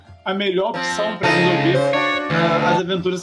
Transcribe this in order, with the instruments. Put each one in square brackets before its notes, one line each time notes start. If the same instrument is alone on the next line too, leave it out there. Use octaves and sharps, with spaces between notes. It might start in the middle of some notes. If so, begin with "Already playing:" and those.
[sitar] F3 C4
[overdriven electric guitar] C#3 D#5 [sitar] D#4 F4 A4
[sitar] C#3 C5
[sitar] D4 F#4 [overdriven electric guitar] C#5
[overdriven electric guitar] D2 [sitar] E3
[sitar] B2 F3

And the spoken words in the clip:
a melhor opção para resolver uh, as aventuras.